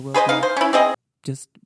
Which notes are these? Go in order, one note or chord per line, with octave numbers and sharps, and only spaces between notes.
G#4 B4 C5 D#5
D#4 F5
C5
C#4 E4
C4 G#4 D#5